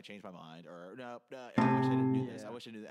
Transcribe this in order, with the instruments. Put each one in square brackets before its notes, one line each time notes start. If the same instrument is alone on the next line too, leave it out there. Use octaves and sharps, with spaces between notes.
[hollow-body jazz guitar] A2 C3 [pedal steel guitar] C4 G#5